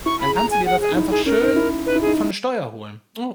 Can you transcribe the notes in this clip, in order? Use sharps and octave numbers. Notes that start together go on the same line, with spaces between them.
E4 C#6
B5
G#4
A#5
G#4
G#5
G#4 F#5
G#4
D#4
E4
G#4
C#4 A#4
D#4
E4
D#4 B4
E4
D#4 G#4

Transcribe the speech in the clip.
Dann kannst du dir das einfach schön von der Steuer holen.